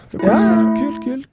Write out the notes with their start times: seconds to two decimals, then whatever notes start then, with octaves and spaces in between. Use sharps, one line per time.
0.19 E4
0.27 A3
0.34 E4